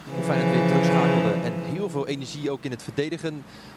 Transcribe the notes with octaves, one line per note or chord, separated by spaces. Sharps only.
C#3 E3 F3